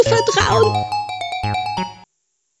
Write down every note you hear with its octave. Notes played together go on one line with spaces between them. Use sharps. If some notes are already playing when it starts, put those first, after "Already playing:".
A#2 C#5
A#5
C#6
F#2 D#6
A#2 C6
G#2
G#5
F#5
G#5
F#5
F5
F#5
G#2 G#5
F#5
G#5
F#3 A#5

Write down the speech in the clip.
vertrauen.